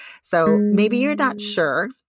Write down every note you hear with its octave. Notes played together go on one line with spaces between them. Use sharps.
G#3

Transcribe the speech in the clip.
So maybe you're not sure.